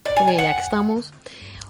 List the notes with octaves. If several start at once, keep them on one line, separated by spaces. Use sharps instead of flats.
D5
G#5
G#5
F#5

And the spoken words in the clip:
porque ya que estamos,